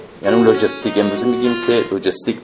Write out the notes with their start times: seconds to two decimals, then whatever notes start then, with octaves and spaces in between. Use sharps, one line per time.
0.24 F#4
0.54 C#4
0.83 D#4
1.14 F#4
1.44 F4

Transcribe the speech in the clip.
یعنی اون لوجستیک امروزه میگیم که لوجستیک